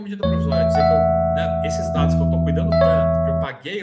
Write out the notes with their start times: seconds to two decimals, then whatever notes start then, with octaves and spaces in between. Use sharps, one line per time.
0.23 E2 E3 A3 C#5
0.52 E5
0.75 F#5
0.80 E5
1.95 E2 E3 B3
2.72 E5
2.81 C#5